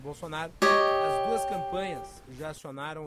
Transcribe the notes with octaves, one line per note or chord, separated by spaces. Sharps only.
G4 C#5 D#5 D#6